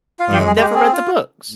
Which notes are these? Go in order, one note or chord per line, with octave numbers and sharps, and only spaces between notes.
F4 F5
G4
G#3
G#4
G#3 G4
C4 G#4
F4